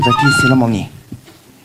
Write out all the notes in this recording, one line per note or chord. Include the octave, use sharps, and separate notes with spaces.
A#5
D#6
A5
F6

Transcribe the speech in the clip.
the tea ceremony